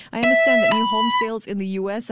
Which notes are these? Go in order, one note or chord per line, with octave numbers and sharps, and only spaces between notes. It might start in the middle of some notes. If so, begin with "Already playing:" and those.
E5
B5